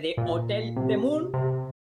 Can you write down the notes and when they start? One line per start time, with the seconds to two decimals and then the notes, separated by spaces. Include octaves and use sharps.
0.18 A#2
0.76 C3
1.34 C3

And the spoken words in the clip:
de Hotel de Moon